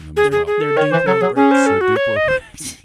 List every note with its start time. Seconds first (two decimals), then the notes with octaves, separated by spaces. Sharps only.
0.16 G#4
0.32 G#4
0.47 G#4
0.61 A4
0.76 D#3 C#5
0.91 E3 C5
1.06 F#3 A4
1.21 F#3 G#4
1.36 C#4 G#4
1.51 C5
1.66 A4
1.81 F#4
1.96 C#5
2.16 D#5
2.28 C5